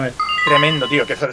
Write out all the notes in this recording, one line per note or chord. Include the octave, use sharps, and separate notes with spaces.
D#6
F7
B6
C6
F#7